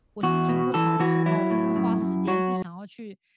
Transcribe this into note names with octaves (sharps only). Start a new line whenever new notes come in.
E2 F#4
B2
E3 A4
E3 F#4
F#3 E4
A2
F#2
F#2
F#3 F#4